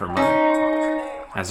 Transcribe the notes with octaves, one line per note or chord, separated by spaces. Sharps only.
C#4 D#4